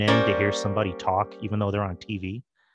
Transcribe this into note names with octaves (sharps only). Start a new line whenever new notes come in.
G3 A#3 C#4 A#4 C5 D5